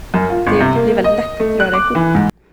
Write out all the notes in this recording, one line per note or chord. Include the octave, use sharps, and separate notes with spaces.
F#2
F4
G1
C3
A#3
D#5
A3
F#6
D6
E3
G#2